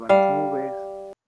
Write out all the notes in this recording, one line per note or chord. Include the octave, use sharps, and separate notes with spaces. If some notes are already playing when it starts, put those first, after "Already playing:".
G3 F5